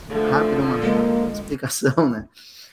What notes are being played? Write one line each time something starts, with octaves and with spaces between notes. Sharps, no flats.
D3 F3 A3 A4
G#3 A#3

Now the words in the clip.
rápida uma, uma explicação, né?